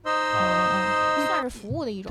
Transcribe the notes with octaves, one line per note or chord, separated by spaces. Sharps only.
D#4 C5 D#5 C6 E6